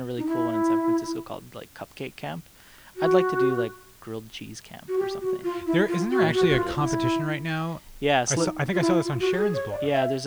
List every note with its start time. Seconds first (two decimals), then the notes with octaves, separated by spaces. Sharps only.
0.18 D#4
0.26 E4
2.96 F#4
4.88 F#4
4.98 G4
5.21 F#4
5.44 F4
5.66 E4
5.88 F4
6.11 F#4
6.34 F#4
6.49 F#4
6.56 F4
6.78 E4
8.36 D#4
8.73 F4
8.81 E4
9.04 F4
9.20 F#4
9.33 G4
9.37 G#4
9.54 C#5
9.71 D5
9.94 E5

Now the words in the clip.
a really cool one in San Francisco called like Cupcake Camp. I'd like to do like grilled cheese camp or something. There isn't there actually a really awesome. competition right now. Yeah. I, saw, I think I saw this on Sharon's blog. Yeah, there's